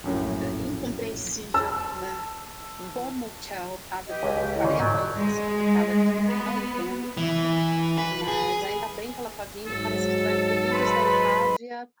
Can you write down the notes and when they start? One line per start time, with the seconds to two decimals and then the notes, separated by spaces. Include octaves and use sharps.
0.04 A#1 F#2 A2
1.54 A5 E6
4.08 G4 B4 D#5
4.23 C#2
4.51 E4 A4 D#5
4.64 D3 E3 C#4 F4 D5 D#5 C#6
4.79 G#2 F#3 A4 D5 G6 G#6
5.17 G#3
6.27 B3
7.17 E3
7.98 B4
8.28 G#4
9.67 G#2 F#3 A4
10.72 D#4 B4 B5 C6